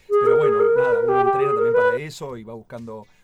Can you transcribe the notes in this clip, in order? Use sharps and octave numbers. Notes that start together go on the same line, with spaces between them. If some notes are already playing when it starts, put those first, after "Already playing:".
G#4
A#4
G#4
A#4
B4
A#4
G4
G4
G#4
A#4
B4